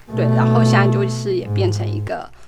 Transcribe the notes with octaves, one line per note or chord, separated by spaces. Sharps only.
B2 A3
G#2